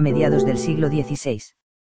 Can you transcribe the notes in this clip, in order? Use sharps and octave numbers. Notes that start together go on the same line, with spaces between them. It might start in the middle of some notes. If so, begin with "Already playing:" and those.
B2 A3 B4
G4